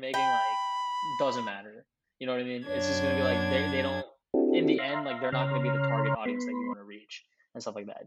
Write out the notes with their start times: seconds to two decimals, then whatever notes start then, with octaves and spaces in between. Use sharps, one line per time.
0.14 G5 B5
2.67 F#2 D4 C#5 G#6
4.34 C4 D4 E4 F#4 G4 A4
4.79 E5 F5 A#5 C6
5.32 C#3 C#5 A#5 C6 F6
6.26 B3 B5 C6